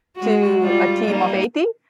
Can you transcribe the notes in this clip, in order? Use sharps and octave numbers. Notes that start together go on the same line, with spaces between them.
G#3 F#4
G3 F4
G3 A#3 D#4